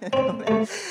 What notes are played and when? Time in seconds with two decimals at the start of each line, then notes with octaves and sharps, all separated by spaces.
0.13 C4
0.47 A3